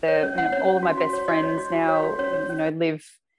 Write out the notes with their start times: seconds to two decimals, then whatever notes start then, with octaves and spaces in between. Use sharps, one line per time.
0.08 C#5
0.23 C#4
0.38 C#4 F#5
0.52 C#5
0.68 C#4
0.83 F#4
0.97 F#4
1.13 C#5
1.28 F#4 D#5
1.43 C#5
1.58 F#4
1.74 F#4
1.88 C#5
2.03 F#4
2.19 C#4 C#5
2.33 C#5
2.49 C#4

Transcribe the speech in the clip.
The you know, all of my best friends now, you know, live